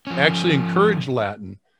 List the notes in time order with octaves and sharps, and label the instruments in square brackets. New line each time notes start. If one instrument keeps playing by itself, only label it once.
[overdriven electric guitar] F3 C#4